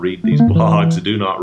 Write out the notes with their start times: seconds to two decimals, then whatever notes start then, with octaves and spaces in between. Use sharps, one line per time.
0.24 A3
0.32 D3
0.40 A#3
0.48 G2
0.55 E3